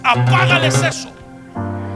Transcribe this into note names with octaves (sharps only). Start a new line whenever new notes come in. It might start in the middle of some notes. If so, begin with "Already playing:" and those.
B2
C3
C3
C#3
C3
C#3